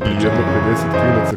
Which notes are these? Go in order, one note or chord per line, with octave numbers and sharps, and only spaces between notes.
F#2 C5
E3
C#5
F#2
C#3 C#5
F#2
E3
F#2 C5 D#5
C#3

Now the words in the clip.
I pričate. jedno 50 klinaca